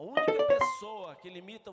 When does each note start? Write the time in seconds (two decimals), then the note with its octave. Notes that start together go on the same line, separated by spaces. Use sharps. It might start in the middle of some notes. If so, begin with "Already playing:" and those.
0.17 D#5
0.28 A4
0.39 D5
0.50 C#5
0.61 C6